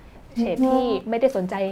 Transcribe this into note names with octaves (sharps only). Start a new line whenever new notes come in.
A#3
C4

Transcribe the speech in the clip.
เฉดที่ไม่ได้สนใจ